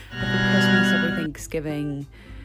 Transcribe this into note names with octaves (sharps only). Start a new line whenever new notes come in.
B2 G3 F6 F#6 G#6 A#6